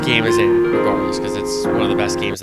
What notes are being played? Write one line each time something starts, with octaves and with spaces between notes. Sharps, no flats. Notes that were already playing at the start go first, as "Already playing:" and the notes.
Already playing: F2 D#3 A#3
F4
A#4
F3 C4 D#4 G#4
F2 D#3 C4 F4